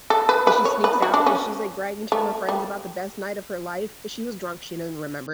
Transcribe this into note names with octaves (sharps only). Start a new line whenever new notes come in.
A4
B4
B4
C#5
B4
F#4
D4
C#4
A3
G3